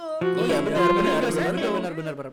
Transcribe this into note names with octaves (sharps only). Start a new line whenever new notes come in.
F3 F#4
A3 C#4 E4
F3 F4
A3 C#4 E4
F3
A3 C#4 E4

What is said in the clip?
Oh Iya, benar, benar, benar, benar benar. benar benar benar.